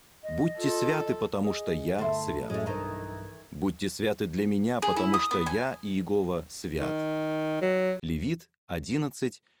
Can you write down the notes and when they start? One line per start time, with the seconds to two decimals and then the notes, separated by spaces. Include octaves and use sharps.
0.23 D#5
0.58 F4 A4
1.45 G#4 D#5
1.99 G1 A3 E4 C6
2.50 F#2 A2 F#3 G#3 A3
2.66 B1 G2 D#3 E3 A#5
4.82 G#4
4.97 E4
5.14 D#6
5.31 B3
5.46 G#5
6.80 D#3
7.61 F#3